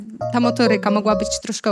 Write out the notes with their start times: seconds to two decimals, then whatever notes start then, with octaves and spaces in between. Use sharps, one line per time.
0.21 A#2 D#5 F5
0.43 C#5 D#5
0.66 F#3 B4 C#5
0.88 C5 D5
1.11 B1 C#5 D#5